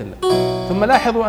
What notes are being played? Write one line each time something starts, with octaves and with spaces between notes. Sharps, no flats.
F#4
B2 F#3 E4
D4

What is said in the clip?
الله. ثم لاحظوا